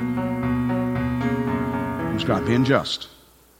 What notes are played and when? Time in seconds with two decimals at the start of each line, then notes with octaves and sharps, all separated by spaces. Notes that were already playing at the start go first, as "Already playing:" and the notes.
Already playing: B2 F#3 A#3
0.17 F#3
0.43 B2
0.69 F#3
0.95 B2
1.21 C#3 A#3
1.47 F#2
1.73 F#2
1.99 E3
2.26 C#3